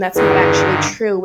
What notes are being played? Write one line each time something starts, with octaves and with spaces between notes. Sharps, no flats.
E2 G2 D3 D#3